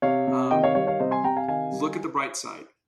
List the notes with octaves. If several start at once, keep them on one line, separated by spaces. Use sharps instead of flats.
C3 C#5 F5
C3
D#3 D#5 G5
C#5 F5
G3 C#5 F5
C#5 F5
C3 C5 D#5
G#5 C6
C3 G5 A#5
F5 G#5
D#3 F5 G#5
G3